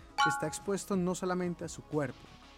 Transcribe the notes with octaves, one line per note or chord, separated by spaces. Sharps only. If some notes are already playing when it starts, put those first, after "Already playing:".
G#5 C#6 F6 F#6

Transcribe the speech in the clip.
está expuesto no solamente a su cuerpo,